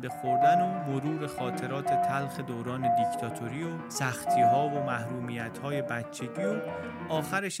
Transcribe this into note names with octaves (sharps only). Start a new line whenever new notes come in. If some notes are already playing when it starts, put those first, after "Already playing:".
Already playing: D#2
D4 F#5
G#3 F5
D3 F5
D#2
D4
D#3
F#4
D4
F#3 F#5
D#3
F#4
F#2 F5
F#2
B3
F3
F#2
F#2
D#2 F5
B3
G#3
D#3 D#5
D#2
B3
A#2
G#4
D4
F#3 F5
A#2 F5
D#5
G#4
F#2 D5
A#3
F3
D3
F#2
A#3
D#3 D5
D#3
D4
A#3 A#4
D#3 D5
B4
D#3
F2 D#5
A#3
F3
D3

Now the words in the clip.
به خوردن و مرور خاطرات تلخ دوران دیکتاتوری و سختی ها و محرومیت های بچگی و آخرش